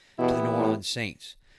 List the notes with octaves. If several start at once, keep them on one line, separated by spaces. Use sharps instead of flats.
B2 E3 B3 E4 G4
A2